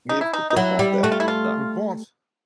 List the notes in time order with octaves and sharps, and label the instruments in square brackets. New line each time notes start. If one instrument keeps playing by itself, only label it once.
[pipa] D#4
E4
D#4
D#4
[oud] F#3 [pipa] E4
[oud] G3
[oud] A3 [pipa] F#4
[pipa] F4
E4
F4